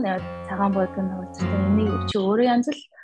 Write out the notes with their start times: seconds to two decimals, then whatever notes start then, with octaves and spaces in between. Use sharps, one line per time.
0.18 F2 F3
0.73 C#4
1.39 F#2 F3 A3 A#3 C4 F4
1.86 F#5 D#6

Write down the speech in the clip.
Тэгээд цагаан бодгон хөвөлдсөн. Энийг чи өөрөө янзал